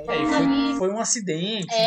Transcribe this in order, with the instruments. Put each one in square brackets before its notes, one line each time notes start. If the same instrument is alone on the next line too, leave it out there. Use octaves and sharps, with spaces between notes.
[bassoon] A#3
[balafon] D#4
C#4